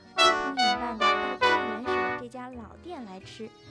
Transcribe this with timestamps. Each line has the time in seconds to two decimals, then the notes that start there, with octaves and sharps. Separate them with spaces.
0.17 A3 D4 F#4 E5
0.58 B3 E4 F#5
0.99 G#3 D4 F#4 D5
1.41 G#3 D4 F#4 B4
1.83 B3 D4 F#4